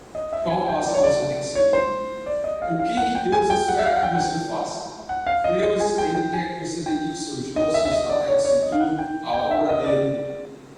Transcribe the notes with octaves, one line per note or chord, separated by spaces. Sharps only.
D#5
E5
G#5
G5
D5
C#5
D5
C#5
C5
D5
D#5
F5
F5
F#5
G5
G#5
G5
F#5
E5
F5
F#5
G5
F#5
G5
F#5
F5
D#5
D#5
G#5
G5
G5
G#5
G5
D#5
E5
E5
D#5
D5
C#5
D5
C#5
D#5
F5
F#5
G5
G5
E5
D#5
D5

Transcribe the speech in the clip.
qual passo você tem que seguir, o que, que Deus espera que você faça. Deus, Ele quer que você dedique seus dons, seus talentos e tudo à obra dele.